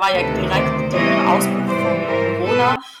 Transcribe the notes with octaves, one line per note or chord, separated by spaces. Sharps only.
D2 C3 D#3 A4 B4
C5 D5
C3 E3 G3 B3 C#5 D#5
G#2 E3 G3 C5 D5
A#4 C5
B2 A4 B4